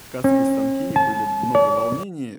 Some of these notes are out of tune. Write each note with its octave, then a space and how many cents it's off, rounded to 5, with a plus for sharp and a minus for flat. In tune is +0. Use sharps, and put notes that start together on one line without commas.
C#4 -45
A5 -35
D5 -45